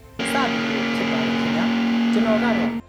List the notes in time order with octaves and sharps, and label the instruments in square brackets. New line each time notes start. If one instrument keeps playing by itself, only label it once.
[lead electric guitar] A#3 C#4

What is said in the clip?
စသည်တို့ဖြစ်ပါတယ်ခင်ဗျာကျွန်တော်ကတော့